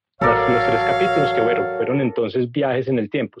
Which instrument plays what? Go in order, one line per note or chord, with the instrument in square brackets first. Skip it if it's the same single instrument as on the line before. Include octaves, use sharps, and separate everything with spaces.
[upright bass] A1 [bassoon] F#3 [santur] A4 A#4 D5 [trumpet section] C#5 F5